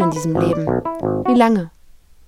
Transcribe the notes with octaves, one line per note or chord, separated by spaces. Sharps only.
E4
B4
G#1
D5
B1
E4
G#1
F#4